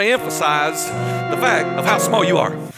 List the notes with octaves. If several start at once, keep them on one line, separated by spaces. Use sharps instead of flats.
D#3 F#4 F5
B2 F3 G3
C3 F3 A3 F4
D#3 C#5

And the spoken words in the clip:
to emphasize the fact of how small you are.